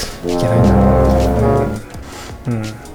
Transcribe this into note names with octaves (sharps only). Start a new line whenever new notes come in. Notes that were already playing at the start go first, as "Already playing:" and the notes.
F2
C2 G#2
D2 G2 C#3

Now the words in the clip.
いけないんだろうなっていうかうん。うん。